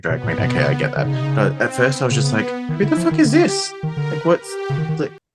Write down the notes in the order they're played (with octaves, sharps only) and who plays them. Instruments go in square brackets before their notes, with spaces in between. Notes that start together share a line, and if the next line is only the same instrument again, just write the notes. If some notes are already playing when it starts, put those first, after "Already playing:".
[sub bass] B2 [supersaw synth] B3
[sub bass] A#2
A2
C3
B2
C3
C#3
D3
[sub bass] D3 [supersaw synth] D#4
[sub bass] C#3
C3
[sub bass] C#3 [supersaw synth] C#4
[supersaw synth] C4
B3
[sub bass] C#3 [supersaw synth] B3
[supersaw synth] B3
[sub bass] D#3 [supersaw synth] E4
[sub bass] D3
[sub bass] F3 [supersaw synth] F4
[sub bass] D#3
[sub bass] D3 [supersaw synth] G4
[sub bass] D#3 [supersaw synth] A#4
[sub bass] D3
[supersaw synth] B4
G4
[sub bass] C#3 [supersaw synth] F#4
[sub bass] D#3
D#3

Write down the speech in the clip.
drag queen. Okay, I get that. But at first I was just like, who the fuck is this? Like, what's like,